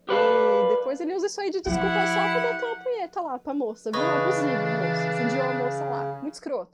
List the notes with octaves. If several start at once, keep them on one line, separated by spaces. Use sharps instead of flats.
G4 A#4 B4 D5 F5 A5
F3 E4 G4 F#5
C#3 E3 D4 B4 C#5 D#5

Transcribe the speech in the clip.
E depois ele usa isso aí de desculpa só pra bater uma punheta lá pra moça, viu? Abusivo, moço. Assediou a moça lá. Muito escroto.